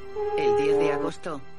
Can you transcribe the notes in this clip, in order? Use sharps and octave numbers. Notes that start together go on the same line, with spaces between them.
G#4
D3